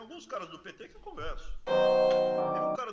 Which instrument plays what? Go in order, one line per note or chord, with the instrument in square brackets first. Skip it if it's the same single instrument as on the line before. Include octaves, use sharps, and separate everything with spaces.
[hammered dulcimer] B2 D#3 F#3 [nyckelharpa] C5
[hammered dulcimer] D3 D#3 D6